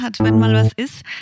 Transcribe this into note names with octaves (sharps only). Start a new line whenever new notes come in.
A2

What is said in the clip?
hat, wenn mal was ist,